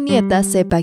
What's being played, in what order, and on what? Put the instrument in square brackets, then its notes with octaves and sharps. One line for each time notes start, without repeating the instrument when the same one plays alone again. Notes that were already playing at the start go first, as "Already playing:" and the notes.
[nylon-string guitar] G3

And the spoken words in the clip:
nieta sepa